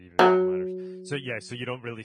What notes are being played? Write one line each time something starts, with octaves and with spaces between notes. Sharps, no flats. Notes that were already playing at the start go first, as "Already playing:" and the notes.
F#3